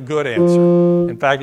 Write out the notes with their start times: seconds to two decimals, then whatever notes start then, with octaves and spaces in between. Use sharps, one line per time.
0.37 F3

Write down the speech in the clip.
good answer. In fact,